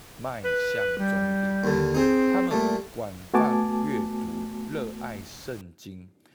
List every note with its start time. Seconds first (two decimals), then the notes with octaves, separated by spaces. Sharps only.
0.43 B4
0.98 G3
1.64 D#2 D3
1.95 C4 D#4 G#4
2.51 A#2 G3 A3
3.34 A3 B3 F#4 G#5 A5 D6